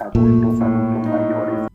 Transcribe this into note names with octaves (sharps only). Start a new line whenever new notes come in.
A#2 A3
A2
D#4
A2